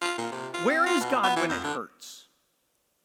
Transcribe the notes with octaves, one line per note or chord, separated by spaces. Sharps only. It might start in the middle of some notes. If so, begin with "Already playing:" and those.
F4
A#2
C3
F4
C4
F4
B2
B3
E3
F2
D3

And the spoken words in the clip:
Where is God when it hurts?